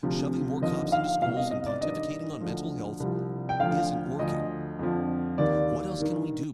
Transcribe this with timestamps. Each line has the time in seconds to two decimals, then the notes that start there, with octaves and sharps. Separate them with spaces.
0.03 D2 C3 F3
0.62 D#2 D3 F3 D#5
0.92 F5
1.22 B2 F5
1.25 C2
1.37 D#5
1.51 D#5
1.66 D5
1.81 G2 D#3 D#5
2.41 D2 D3 F3
3.00 C2 C3 F3
3.49 G5
3.60 D2 D3 F3 F5
4.19 D2 D3 F3 D#5
4.79 F2 D3 F3
5.38 D#2 D#3 D5
5.98 G2 D#3